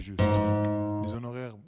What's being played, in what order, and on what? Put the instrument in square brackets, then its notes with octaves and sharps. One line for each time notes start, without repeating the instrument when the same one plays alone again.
[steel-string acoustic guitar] G#2